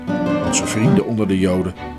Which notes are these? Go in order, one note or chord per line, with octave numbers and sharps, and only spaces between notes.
F3 D4
D4 C5
A#3 C4
D#5
E3 G3 A#4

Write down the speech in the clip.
Onze vrienden onder de Joden